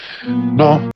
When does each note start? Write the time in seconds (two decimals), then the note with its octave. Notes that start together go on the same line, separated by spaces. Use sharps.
0.24 A#2 F#3 B3
0.59 A#3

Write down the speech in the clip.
No,